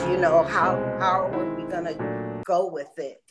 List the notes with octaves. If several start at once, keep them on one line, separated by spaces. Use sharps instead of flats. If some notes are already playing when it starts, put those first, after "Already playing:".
Already playing: D2 C#3 F3
C2 B2 G#3 C4
D#3 G#3 C4 E4
A#2 F#3 A3 D4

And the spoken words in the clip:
You know, how how are we gonna go with it?